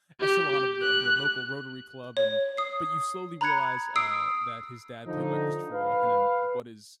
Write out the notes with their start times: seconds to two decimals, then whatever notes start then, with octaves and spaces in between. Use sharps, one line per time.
0.20 G4
0.82 F#6
2.17 C#5
2.57 D#6 C7
3.41 A#5 B5 F#6 G#6 C#7
3.96 D#6 E6 C7 D7
5.07 D3 F3 D#4
5.72 B4 F5